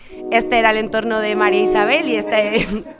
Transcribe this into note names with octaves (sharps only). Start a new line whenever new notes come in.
B2 G#3 B3 D#4 F#4
D3 F3 A#3
D#2 D3 F#3 A#3 D4 F4
B2 F#3 A#3 D#4 F4
F#2 F3 G#3 D#4 F#4
G#2 D#3 G#3
F#2 D3 G#3 D#4
D2 D3 G#3 D#4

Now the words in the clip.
este era el entorno de María Isabel, y este...